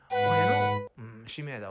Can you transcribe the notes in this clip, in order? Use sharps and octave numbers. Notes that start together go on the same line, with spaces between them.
G#2 B4 F#5 B5